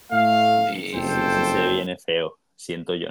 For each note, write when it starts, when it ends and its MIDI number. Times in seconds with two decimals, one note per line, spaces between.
0.12 0.71 45
0.12 0.71 57
0.12 0.71 77
0.95 1.82 30
0.95 1.82 41
0.95 1.82 69
0.95 1.82 72
0.95 1.82 79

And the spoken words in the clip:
sí, Y sí, sí se viene feo, siento yo.